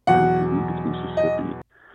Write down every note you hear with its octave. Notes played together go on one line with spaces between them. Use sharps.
E2 B2 F#3 F#5
D#5